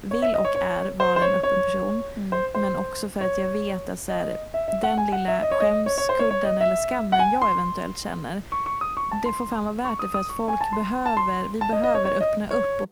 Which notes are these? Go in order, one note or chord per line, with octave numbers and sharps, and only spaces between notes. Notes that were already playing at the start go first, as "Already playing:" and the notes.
C#5
E5
D#5
C#5
C#5
C5
C5
C#5
C#5
C5
C5
C#5
D#5
E5
E5
F#5
G#5
F#5
E5
D#5
C#5
D#5
C#5
C#5
C5
C#5
C#5
D#5
E5
F#5
G#5
C6
C#6
C#6
D#6
C#6
A5
C6
C#6
D#6
D#6
C#6
G#5
A5
C6
A5
C6
A5
D#5
D#5
C#5
C#5
D#5
C#5